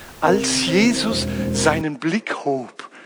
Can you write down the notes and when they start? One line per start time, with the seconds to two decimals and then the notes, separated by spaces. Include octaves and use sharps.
0.24 C3 A#4
0.53 C3
0.68 C5
0.81 E3
1.10 E1 C5
1.38 E1
1.54 A#4